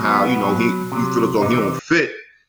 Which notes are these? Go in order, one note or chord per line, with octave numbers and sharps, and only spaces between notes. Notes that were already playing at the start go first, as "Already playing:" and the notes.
Already playing: B2 F#3
B3
B3
B2 F#3
C3 F#3
C3 E3 D#4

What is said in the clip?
how you know he you feel as though he don't fit.